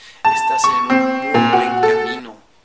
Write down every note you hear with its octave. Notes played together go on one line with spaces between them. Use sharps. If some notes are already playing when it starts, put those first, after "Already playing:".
A5
C#6
C4
A#2
F#4
A4